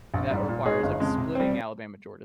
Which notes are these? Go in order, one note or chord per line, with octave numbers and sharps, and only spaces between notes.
A#1
G#2 G3
A#2
G#3 D#4 G#4 C#5
G1
F2 C#3 G#3
C3
G3 C4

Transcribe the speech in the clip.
And that requires like splitting Alabama Georgia.